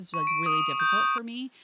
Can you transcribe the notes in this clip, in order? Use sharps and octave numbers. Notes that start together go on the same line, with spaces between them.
C#6
D7
D#6
G6